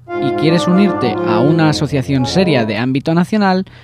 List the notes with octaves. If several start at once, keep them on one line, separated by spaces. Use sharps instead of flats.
G#2 F4 F5
F4 F5
G#2
F4 F5
G#2 D4 D5
G#2 D4 D5
G#2 F4 F5
D4 D5
G#2 F#3 F#4
G#2 F3 F4
G#2
G#2
F2
F2
F2
F2 C#3 C#4
B2 B3
C#3
G#3
A3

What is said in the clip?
y quieres unirte a una asociación seria de ámbito nacional,